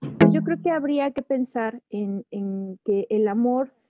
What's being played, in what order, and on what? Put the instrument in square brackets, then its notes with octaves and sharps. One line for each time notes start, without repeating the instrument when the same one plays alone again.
[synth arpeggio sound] E3 G#3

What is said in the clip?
pues yo creo que habría que pensar en, en que el amor